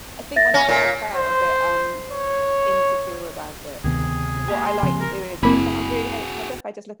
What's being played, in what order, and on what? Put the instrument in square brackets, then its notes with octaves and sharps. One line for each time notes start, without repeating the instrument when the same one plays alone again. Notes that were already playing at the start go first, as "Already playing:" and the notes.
[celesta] E5 A6 A#6
[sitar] C#4 [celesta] A#6
[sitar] A#2
[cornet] C5
C#5
[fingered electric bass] D2 D#3 B3 [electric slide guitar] C3 [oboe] G#4
[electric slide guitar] A#3 G4 G#5
[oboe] C6
[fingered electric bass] C#3 F3 C4
[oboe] A#4
[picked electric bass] F#1 A#3 [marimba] C4 [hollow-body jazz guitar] E4 B5 [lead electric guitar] F#4 G#4